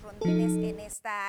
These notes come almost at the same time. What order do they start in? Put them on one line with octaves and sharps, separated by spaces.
A4 F3 D#4